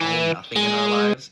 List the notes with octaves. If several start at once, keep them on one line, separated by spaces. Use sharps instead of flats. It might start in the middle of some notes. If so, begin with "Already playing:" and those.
Already playing: E3
G#3